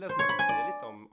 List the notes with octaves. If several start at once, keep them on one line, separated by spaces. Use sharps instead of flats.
C5
C#5
B5
G#5
D5